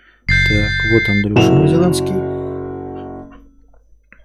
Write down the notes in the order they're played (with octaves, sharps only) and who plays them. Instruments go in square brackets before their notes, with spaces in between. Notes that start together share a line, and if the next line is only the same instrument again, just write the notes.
[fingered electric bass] F#1 [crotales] G6 A6 C7
[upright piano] F#1 F#3 E4 F#4 E7 F7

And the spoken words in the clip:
Так, вот Андрюша Новозеландский.